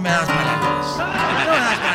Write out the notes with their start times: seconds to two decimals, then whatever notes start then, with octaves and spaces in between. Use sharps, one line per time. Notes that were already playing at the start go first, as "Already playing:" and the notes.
0.06 E3 F#3
0.28 D3 D#3 F#3 A3 A#4 F#5
0.44 B3 F4
0.62 D3 F#3 B3
1.18 F3 A#3 E4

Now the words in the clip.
me das para la luz. No me para